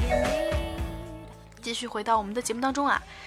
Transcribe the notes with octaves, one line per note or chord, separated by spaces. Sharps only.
D5 D#5 F#5